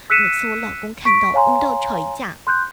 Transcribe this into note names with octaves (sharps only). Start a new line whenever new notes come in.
E6 F#6 B6 C#7 D#7 E7
C#6 B6 D7
C#5 F5 G#5 A#5 C6
C6 F#6 G6